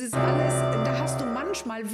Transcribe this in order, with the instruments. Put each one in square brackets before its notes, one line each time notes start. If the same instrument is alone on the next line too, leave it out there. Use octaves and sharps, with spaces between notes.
[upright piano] C#2 E3 F#3 [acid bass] C3 [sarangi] D5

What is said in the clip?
ist alles, da hast du manchmal